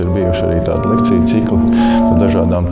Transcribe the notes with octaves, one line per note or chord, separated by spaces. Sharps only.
G2 F3 C#5
E4
A#3
A#2 F3
C#4
D4
E4
D4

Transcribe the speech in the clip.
ir bijuši arī tādi lekciju cikli par dažādām